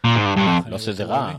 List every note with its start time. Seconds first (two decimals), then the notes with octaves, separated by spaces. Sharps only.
0.05 A#2
0.16 G#2
0.26 G2
0.37 G2
0.47 F2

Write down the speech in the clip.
וואי, איך אני לא שזה רע.